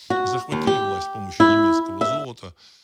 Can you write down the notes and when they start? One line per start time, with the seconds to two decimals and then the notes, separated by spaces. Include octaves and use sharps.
0.10 F#4
0.52 D#2
0.67 G4
1.40 E4
2.01 E5